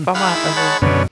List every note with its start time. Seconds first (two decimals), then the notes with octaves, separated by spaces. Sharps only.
0.15 D#3 G#3 F5 F#5 B5
0.35 E4
0.57 C#5 F#5 A5
0.82 F#2 B2 D3 B3 C#4